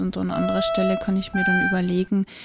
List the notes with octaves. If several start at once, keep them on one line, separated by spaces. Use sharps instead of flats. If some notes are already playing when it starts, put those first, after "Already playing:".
E5
G5